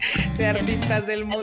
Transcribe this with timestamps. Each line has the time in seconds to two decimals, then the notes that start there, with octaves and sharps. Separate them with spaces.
0.18 C2 D#3 F#3 G3
0.40 G#2 F3 C#4
0.58 A1 G3 C#4 D4
0.69 E1 F2 A#3 C#4
0.85 A2 C#3 E3 B3